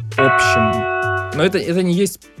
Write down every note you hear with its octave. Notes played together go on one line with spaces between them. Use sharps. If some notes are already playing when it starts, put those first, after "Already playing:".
F#4 E5 C#6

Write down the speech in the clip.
общим. Но это, это не есть